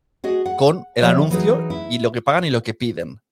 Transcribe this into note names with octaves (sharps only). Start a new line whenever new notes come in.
F#4 G#4 D#5
F#5
F3 B3 G4 C#5 E5
E3 F#3 D#4 G#4 B4
E4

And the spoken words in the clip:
con el anuncio y lo que pagan y lo que piden.